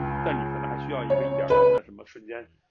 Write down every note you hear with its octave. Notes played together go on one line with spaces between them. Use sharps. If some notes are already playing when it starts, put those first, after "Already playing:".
Already playing: C#2 C#3
C#5
B4